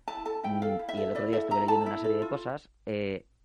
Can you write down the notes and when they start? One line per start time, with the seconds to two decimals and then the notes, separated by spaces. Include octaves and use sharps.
0.08 E4 A5
0.25 A4 A5
0.43 E4 G5
0.62 A4 F5
0.79 E4
0.89 E5
0.97 A4
1.15 E4 D5
1.32 A4 E5
1.51 E4 A#5
1.68 A4 A5
1.86 E4
2.04 A4
2.22 F4